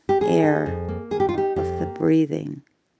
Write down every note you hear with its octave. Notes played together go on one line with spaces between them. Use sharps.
G4
D#3 G#4
D#4
F2
A#3
D#3 G#4
G4
F4
D#4 G4
F2 G4
A#3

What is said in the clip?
air of the breathing